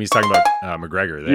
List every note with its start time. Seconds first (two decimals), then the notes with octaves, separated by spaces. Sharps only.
0.12 C#6
0.23 C6
0.34 F5
0.45 G#5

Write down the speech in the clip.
He's talking about uh, McGregor there.